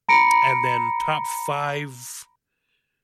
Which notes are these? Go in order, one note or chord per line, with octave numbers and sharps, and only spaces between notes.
A#5 B5 A#6 C#7 D7